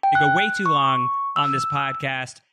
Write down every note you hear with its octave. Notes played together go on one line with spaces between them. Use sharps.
G5
F#6
C#6
E6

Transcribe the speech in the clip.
They go way too long on this podcast.